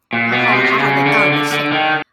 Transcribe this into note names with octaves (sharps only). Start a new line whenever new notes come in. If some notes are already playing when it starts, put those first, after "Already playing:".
A#2
B2
C3
C#3
D3
D3
D3
D#3